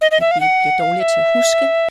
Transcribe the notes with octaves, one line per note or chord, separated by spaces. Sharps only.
D#5
D#5
E5
F5
F#5
F5
E5